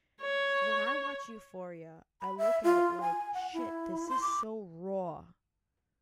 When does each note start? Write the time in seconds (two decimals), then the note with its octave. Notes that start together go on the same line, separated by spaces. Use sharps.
0.22 C#5
2.21 B5
2.38 E5
2.64 F4
3.01 G#5
3.34 F#5
3.53 E4
4.09 C6
4.22 D6